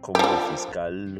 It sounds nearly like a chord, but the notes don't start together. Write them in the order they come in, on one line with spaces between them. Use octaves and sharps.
G4 F3 D4